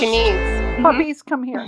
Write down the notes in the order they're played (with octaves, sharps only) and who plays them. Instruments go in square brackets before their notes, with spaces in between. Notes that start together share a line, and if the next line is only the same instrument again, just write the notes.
[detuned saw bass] A1 [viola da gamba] A4 C5